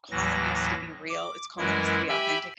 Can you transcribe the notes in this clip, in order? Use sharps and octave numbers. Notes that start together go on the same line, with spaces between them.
D#2 A2 E3 F#3 A#6
D6
F#2 E3 F#3 G#3 E4 A#4
G4 E5 G5 G#5 B5 E6